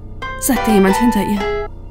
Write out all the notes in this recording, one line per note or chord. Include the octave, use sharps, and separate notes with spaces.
C5
G4 B4 D5 F5
G4
B4 A5 A#5
G#4 E5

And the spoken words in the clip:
sagte jemand hinter ihr.